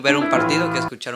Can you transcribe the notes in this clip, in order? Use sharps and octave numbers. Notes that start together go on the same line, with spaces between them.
D4
E4
A1 A2 E3 F4